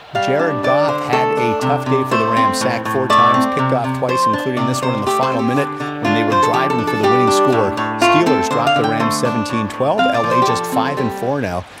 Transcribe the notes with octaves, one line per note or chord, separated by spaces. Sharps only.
G3 F5
D4
D3 D5
D3 C5
A3 A4
D4
C3
C3
A3 C5
C4
A2
A2
A3 D5
C4
C3
C3
F3 C5
D4
C3 D5
C3 C5
A3 G4
C5
C4
G4
D3
D3
D4 F4
F3 C5
A4
F3 G4
A4
D4
A4
G3 G4
D4
A2
A2
A3 F4
C4 A4
D3 C5
F5
D3
G5
A3 C5
D4
A2
A2
C4 F5
D5
F3
C5
G4
F3 A4
C4
G3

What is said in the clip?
Jared Goff had a tough day for the Rams, sacked four times, picked off twice, including this one in the final minute when they were driving for the winning score. Steelers dropped the Rams 17 12. LA just 5 and 4 now,